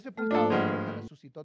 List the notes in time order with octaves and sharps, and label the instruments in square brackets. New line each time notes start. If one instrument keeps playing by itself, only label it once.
[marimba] A3 A4 F6
[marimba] G#2 A#3 F4 [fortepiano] D4 A4
[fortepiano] G2 F3 G#3 [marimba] D5 F#5